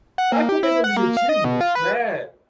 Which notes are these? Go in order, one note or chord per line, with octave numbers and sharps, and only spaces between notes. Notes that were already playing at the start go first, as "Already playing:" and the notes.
F#5
A#3
G4
E4
F#5
A#3
F5
D#5
B2
F4
B4